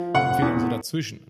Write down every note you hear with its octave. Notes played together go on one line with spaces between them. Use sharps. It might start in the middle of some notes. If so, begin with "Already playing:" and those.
Already playing: F3
F1 F#5
E2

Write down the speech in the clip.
Empfehlungen so dazwischen.